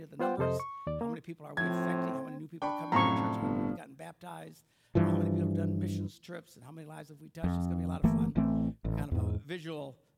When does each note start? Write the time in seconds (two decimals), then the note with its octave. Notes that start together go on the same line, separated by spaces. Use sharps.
0.19 B3 F4 C5 F#5 G5
0.38 F2 C3 A4 C5 D#5
0.60 C#6
0.87 D#2 D5
1.01 A#3
1.57 A2 F3 C4 G#6
2.62 D4 G5 B5 C#6
2.92 F#2 A2 C3 F3 A#5 C#6
3.41 G1
4.95 G2 E3 F3
7.44 F2
8.04 G1 E3 A3 A#3
8.36 A1 E3 A3 C4
8.85 A1
9.12 E2 G#2